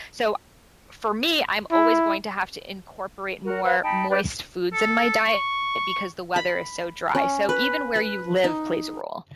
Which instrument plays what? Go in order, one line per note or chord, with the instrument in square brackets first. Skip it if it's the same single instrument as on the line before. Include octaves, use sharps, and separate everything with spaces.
[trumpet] E4
[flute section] F#4 A#4
B4 C5 F5
D#4 G5 A5 B5
D4 G4 B4 D5
[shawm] A4
C#6
[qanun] B5
C#4
B4
B4
D#4